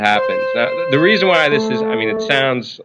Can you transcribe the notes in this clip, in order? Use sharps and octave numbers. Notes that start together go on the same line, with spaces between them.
C5
A3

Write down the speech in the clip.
happens. Now, the reason why this is, I mean, it sounds